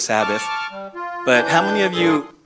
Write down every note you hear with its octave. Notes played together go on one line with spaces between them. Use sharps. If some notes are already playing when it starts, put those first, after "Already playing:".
A5 C#6 D6 F6
G3
F4
E3 D4 G6
G2 A#2 G#4 A4 C6 D#6